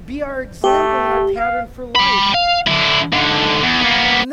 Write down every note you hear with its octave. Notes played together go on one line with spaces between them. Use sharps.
A3 G4
F5
G5 B5
F5
D3 E4
G#2 D3
E2
A#3 B3